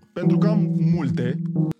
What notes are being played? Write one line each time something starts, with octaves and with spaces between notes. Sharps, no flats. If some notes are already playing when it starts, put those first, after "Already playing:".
E3 F#3
D#3 F3